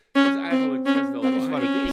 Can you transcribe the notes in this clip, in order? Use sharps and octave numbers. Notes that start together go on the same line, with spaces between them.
C#4
C4
C#4
C4
C#4